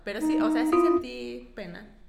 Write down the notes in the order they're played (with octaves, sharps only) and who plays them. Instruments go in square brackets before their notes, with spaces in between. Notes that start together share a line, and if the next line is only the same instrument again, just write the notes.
[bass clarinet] D#4
[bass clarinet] E4 [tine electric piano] F4 D#6